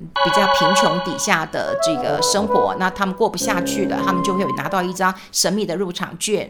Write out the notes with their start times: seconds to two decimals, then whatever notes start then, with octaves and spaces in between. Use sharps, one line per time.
0.16 C#5 G#5 B5 C#6 F#6
1.66 C#5
1.79 E5
1.94 B3
2.06 D3
2.18 B4
2.35 F#2
2.49 B4
3.40 C#2 C5
3.98 C6
4.61 D5
4.78 B5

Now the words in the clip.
比较贫穷底下的这个生活，那他们过不下去了，他们就会拿到一张神秘的入场券。